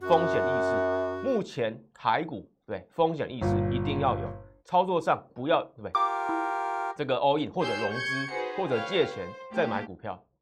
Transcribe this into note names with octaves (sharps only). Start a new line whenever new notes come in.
F#2 F#4
G1 A#2
F4 G4 A#4 D6
E4
G4 G#4 C#5 C6 E6 G6
C#6 G6 G#6 C#7
D#4 F#4 G#4 B4 C5
B4 C#5 F5 G5
C5
A3 A#3 G4